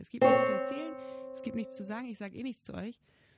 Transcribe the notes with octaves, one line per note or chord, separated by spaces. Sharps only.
C4 C#5